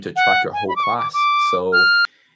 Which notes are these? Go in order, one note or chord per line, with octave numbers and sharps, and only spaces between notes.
F#5
G#5
B5
D6
C#6
D6
D6
F6